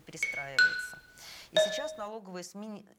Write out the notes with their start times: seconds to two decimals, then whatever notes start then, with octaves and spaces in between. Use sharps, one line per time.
0.23 C#7
0.59 F#6
1.57 D#5